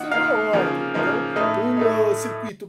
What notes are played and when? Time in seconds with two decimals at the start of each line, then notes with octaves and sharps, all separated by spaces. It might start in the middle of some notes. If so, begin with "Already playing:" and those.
Already playing: D#3 A#3 D#4 F#5
0.11 D#3 A#3 D#4 F5
0.53 C#3 F3 A#3 D#4
0.94 C#3 F3 A#3 D#4
1.36 A2 A3 D#4 D#5
1.77 A2 A3 D#4